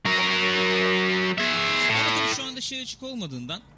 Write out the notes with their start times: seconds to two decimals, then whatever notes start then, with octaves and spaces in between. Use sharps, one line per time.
0.05 F#3 A#4
1.38 G#4 E5
1.89 A2